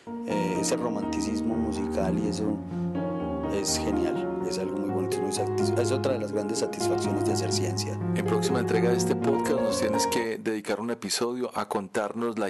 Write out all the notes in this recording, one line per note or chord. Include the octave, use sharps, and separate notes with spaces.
A#3
F3 A#4
C#3 D#4
A#3
D#2 D#4
A#3
D#2
D#2
F3
F#2
F#2
F3
D#3 C#4
D#2 C#4
D#3 D#4
D#2 D#4
C#3 F4
F#3
F#3
C4
G#2 F#4
G#2 G#4
G#2 F#4
G#2 F4
G#3
C#3
G#3
G#3
G#2 F4
F#4
G#2 D#4
F4
G#2 F#4
G#2
G#2
F3
F3 G#4
G#4
G#2 F#4
F3 F#4
A#3
A#2 F4
A#4
A#3 C5
C#5
F#2 C5
F#2 A#4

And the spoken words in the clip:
eh, ese romanticismo musical y eso es genial, es algo muy bonito, es, muy es otra de las grandes satisfacciones de hacer ciencia. En próxima entrega de este podcast nos tienes que dedicar un episodio a contarnos la